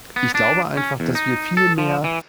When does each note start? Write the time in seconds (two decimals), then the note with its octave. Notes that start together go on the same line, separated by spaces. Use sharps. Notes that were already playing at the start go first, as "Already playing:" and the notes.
0.16 B3
0.35 D4
0.77 C#4
1.00 E2
1.15 D#4
1.57 A4
1.78 F3
2.04 E3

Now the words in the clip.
ich glaube einfach, dass wir viel mehr